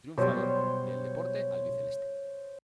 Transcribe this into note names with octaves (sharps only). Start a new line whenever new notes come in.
B2 F#3 G3 C5 C#5